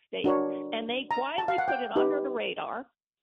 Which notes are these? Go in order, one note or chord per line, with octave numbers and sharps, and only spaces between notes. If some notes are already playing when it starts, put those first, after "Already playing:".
D4 F#4 A#4 C#5
A#5
A5
F5
F#5
G5
D#4 G4 B4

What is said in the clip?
stake. And they quietly put it under the radar.